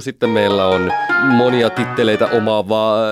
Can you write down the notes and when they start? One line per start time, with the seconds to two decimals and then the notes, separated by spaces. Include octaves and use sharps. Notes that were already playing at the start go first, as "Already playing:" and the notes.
0.25 A#4
0.50 D#5
0.71 A#4
0.90 G#5
1.09 F4
1.30 G#5
1.49 F#3
1.76 B2
1.98 D4
2.13 D5
2.26 F#3